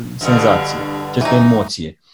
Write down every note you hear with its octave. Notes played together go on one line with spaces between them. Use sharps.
G2 B2 D3
E3 D#4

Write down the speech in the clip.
senzație, această emoție.